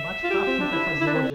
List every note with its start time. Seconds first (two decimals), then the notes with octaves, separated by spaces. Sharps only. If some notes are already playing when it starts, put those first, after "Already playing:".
Already playing: E5
0.24 F4
0.31 G4
0.47 C4
0.60 D4
0.72 E4
1.01 E4
1.07 D4
1.15 C4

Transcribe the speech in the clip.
bate-papo que a gente vai fazer hoje